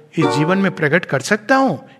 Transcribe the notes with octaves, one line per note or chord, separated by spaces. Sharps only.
D4 F#4 A#4 D6